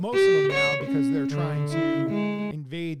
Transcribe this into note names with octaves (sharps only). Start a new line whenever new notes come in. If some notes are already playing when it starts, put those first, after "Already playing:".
G4
C#5
C#4
D3
E4
G#3